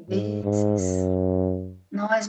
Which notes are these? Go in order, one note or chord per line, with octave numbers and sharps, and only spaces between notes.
G#2
G#2
F#2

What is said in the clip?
vezes nós